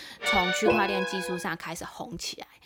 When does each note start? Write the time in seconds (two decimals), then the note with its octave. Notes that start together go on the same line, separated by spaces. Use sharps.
0.22 A#4 D5 F#5
0.66 F4 B4 G#5 E7